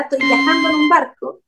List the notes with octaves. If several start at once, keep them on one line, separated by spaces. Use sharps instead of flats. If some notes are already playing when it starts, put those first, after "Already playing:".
C#4 C6 C7